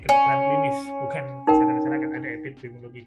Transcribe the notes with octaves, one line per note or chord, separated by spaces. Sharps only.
C#4
D#4 A#4 G5